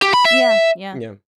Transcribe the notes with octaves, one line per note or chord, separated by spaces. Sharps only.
G4
B5
E5